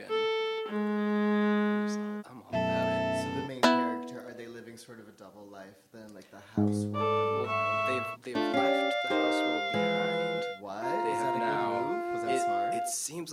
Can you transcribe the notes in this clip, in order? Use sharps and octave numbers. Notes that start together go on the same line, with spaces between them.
A4
G#3
F#2 B2 A4 E5
B3 E4
G#2
A4 D5
E5 C#6
A3 D4 F4
C#4 G4 F5
D5
D#4 G4 A#4 C5
E3 F3 G#3 B4
F4 A#5
F5